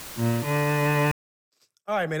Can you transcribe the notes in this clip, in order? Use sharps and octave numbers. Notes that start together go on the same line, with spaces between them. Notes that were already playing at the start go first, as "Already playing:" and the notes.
A#2
D3